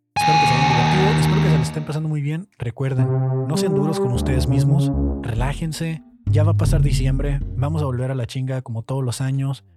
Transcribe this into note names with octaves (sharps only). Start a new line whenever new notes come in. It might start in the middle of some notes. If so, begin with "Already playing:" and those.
D#2 G#5
C3
G3
D2
C#3
C#2
A#3 B3
G#2
E1 C#3
F#2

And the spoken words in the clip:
Espero que se hayan divertido. Espero que se la estén pasando muy bien. Recuerden, no sean duros con ustedes mismos. Relájense. Ya va a pasar diciembre. Vamos a volver a la chinga como todos los años.